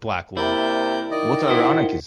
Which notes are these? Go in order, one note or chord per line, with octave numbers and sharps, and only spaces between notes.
C3 A#3 E4 D5 G6
D#3 D5 D#5
E4 F#4 C5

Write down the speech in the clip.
black lung. What's ironic is